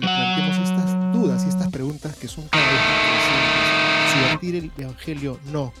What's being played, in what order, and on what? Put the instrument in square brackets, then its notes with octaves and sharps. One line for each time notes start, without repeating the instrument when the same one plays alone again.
[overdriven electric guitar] F#3 F#5
[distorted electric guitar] D#3 A3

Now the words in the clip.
le planteemos estas dudas y estas preguntas que son cada vez más crecientes. Subvertir el Evangelio, no.